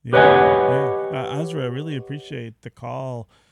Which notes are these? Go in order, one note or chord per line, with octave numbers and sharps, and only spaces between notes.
G4 B4 C#5 D#5 F#5 G#5